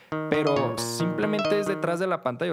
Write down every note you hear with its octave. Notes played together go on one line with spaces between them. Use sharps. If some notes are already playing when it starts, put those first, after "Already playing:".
D#3
D#3
D#5
A#2 C#5
A#2
D#3
D#3
E5
D#3 D#5
D#3